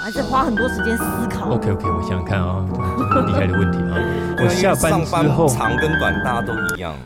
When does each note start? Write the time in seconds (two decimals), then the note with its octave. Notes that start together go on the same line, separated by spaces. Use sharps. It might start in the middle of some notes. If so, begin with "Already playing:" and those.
Already playing: F#6
0.15 G1 G2 E3 G#3
0.57 D#2 D#3 F#3 G6
0.79 F#6
1.00 A1 G2 D#3 F#3 D#6
1.42 A1 G#2 E3 A3
1.84 B1 A2 F#3 A3 C#6
2.26 F#2 C#3 F#3
2.69 E2 B2 F#3 A#3
2.79 C#6
2.90 C#6
3.00 D#6
3.10 F1 F2 C3 D#3 G#3 E6
3.53 F2 C3 F3 A#3 G6
3.95 E2 C#3 F3 A3 G6
4.37 C#2 B2 G3 A#3 G#6
4.80 E2 B2 G3
5.22 C#2 B2 G#3
5.64 D#2 D3 F#3 G6
5.78 G#6
5.93 G6
6.06 G1 G2 D#3 G#3 G6
6.27 G6
6.49 B1 A2 E3 A3 F#6
6.57 F6